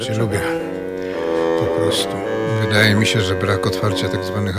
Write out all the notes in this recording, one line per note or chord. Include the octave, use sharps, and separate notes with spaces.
C3
E3
F#2
E2
F#2
E2
A2
G2
A2
E2
F#2
E2
F#2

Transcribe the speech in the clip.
cię trzeba. lubię. Po prostu. Wydaje mi się, że brak otwarcia tak zwanych